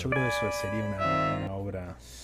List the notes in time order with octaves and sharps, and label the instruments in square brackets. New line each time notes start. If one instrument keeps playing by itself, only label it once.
[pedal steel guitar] D5 G#5 [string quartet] B5
[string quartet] D#3 C4 F4 [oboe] E5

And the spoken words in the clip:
Yo creo que eso sería una, una obra.